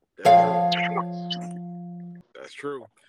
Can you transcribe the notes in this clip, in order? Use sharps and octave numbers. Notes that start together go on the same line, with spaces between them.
F3 C#5 F5